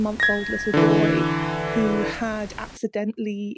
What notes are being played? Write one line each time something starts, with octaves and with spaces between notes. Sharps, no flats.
G#6 A#6
D3 E3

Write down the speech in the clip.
month old little boy who had accidentally